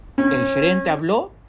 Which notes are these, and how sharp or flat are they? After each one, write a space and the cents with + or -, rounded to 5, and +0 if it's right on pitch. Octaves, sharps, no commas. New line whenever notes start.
C#4 -35